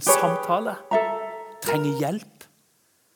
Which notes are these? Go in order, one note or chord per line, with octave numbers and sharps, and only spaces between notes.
G4 G#4 B4 C#5
A4 E5 A#5
A#4 A#5